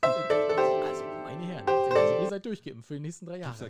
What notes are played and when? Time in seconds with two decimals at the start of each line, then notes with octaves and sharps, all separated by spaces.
0.03 C5 E5
0.30 A4 D5
0.49 A4
0.57 G4 C5
1.67 G4 C5
1.91 C5
1.95 A4 D5